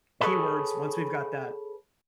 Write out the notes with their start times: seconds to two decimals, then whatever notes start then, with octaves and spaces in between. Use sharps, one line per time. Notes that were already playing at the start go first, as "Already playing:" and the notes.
0.21 G#4 A4 B4 C#5